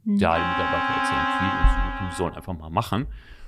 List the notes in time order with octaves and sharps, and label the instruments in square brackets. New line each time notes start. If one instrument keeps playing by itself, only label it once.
[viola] C4 C#4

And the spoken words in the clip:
Mhm. Ja, die Mitarbeiter erzählen viel und suchen, die sollen einfach mal machen.